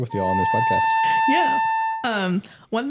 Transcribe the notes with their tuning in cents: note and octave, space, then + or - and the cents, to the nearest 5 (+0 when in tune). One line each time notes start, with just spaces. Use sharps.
A5 +20